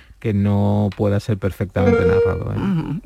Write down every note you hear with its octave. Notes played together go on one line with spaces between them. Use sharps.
B3
A#3
A#4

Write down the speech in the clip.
que no pueda ser perfectamente narrado. ¿eh?